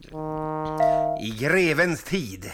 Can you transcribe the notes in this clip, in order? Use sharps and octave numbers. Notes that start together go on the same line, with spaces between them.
D#3
E5 F5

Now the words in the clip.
eh, I grevens tid.